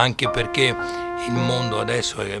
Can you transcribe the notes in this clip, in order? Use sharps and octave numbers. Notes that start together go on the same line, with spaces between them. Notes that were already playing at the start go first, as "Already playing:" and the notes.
F4 D#5 D6
F6
F3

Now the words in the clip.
anche perché il mondo adesso è,